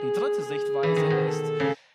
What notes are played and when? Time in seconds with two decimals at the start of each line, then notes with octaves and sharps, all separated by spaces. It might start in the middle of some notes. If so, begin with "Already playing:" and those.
Already playing: G#4
0.40 G#4
0.83 E3
0.96 D#3
1.10 B2
1.25 A4
1.60 C#3